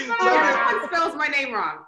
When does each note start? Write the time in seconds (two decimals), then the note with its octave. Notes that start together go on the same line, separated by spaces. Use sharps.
0.09 A#4
0.19 F#4
0.30 D#4
0.40 G3
0.51 A#3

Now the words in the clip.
So Everyone spells my name wrong.